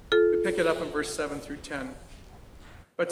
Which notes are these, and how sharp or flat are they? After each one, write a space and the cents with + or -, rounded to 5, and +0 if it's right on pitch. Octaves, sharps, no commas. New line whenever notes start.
F4 +0 A4 -25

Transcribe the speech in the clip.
We pick it up in verse 7 through 10. But